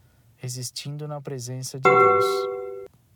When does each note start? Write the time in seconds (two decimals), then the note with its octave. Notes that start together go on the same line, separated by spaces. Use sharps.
1.85 F#4 G4 B4 F#5